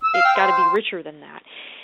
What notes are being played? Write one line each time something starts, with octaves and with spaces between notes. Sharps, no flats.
E6
F5
G5
C5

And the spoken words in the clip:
It's got to be richer than that.